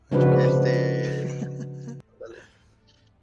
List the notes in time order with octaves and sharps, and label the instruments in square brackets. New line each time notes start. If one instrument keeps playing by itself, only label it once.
[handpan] C#3 F3 G#3 D4 F#4 B4